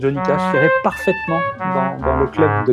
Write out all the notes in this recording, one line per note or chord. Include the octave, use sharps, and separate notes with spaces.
F#3
C5
A5
C#5
F#3
D2
G#2